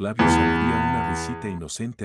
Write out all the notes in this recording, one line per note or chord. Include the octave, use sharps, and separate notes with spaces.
E2